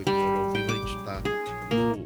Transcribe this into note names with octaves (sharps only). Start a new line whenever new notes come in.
G3
G5
D6
G#4
A#3